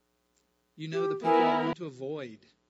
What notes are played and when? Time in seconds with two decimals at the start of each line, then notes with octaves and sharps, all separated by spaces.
0.93 G4
1.25 B3 E4 A#4 G#5